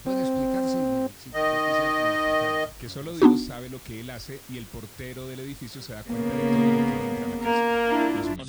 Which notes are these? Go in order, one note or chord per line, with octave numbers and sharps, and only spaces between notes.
C4
D#3 D#5
B3 D4 D#4 F#4
C#3 A#3 B3
A#3 A#4
D4 E4 F4